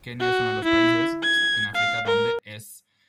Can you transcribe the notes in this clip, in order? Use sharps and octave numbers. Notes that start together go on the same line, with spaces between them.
F#4
E4
G#6
F5
A#4